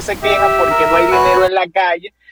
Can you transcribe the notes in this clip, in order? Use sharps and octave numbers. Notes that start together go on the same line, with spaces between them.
G4 E5
A#4
F#4 B4 G#5 F#6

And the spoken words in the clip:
se queja porque no hay dinero en la calle,